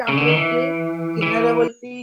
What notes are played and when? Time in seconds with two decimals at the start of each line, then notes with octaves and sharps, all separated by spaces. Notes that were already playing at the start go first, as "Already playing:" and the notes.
0.08 C#3
0.17 D3
0.28 D#3
0.37 E3
1.22 E3